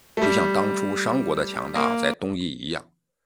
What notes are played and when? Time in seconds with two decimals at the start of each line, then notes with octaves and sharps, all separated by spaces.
0.17 A3
0.22 G3
1.75 A#3